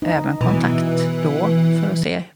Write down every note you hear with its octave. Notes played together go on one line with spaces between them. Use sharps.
D#4
B2 E3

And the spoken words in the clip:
även kontakt då för att se